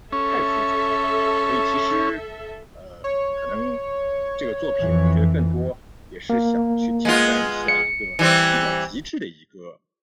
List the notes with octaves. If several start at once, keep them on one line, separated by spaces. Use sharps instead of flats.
C#4 A4 E5
C#5
F2 E3
A#3
G#3 B3 F4
C#7
E3 G3 C4